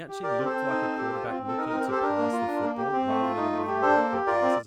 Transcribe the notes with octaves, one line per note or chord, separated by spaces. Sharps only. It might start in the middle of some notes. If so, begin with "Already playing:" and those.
G4
G4 A#4 D5
C4
A4 C5
C4
D#4
C4
G4
F4
C4
C4
A4
D#4 A#4
A#4
C4
A#4
G4 A4 C5
D4 A#4
A#3
F4
D4
A#3
G4
C4
A3
F4
D#4
A3
G4
D4 A4 C5
A#3
G4
F4 A#4 D5
C4